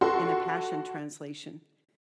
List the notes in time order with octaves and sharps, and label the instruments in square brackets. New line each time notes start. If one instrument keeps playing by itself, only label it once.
[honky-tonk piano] F#4 A4 C6